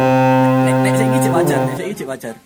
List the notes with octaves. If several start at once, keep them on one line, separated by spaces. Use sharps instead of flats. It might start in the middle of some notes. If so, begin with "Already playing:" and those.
Already playing: C3
F3
D3
C3